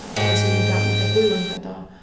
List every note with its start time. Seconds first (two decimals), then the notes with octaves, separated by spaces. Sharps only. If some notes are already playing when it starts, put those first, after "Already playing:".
0.16 G#2 G5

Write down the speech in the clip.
asi, mida, mida kujundada,